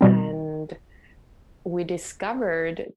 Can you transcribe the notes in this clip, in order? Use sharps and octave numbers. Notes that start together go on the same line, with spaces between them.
B2 G3 C4